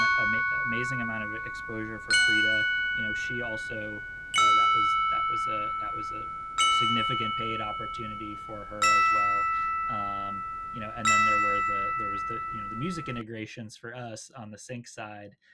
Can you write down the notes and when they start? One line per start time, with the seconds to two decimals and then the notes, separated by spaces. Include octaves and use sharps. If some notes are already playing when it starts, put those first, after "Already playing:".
Already playing: C#6 F#6 C#7
2.10 F#6 C#7 F#7
4.34 E6 C#7 F#7
6.58 E6 C#7 F#7
8.82 E6 B6 E7
11.05 E6 B6 E7